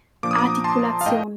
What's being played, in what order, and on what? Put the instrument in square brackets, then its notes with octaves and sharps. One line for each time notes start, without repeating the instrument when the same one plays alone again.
[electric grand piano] A#2 F3 A#3 D4 D6
D#6
A#5 D6
A5 C6
F5
A2 A3 D#5 G5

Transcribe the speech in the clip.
Artikulation,